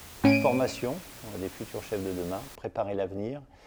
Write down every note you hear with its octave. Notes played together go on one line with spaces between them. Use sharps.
A2 C#4 D7 D#7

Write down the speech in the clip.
formation des futurs chefs de demain, préparer l'avenir